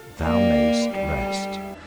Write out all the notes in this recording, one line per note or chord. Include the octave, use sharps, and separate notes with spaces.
A#3 G4 D5
G3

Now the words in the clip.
thou mayst rest,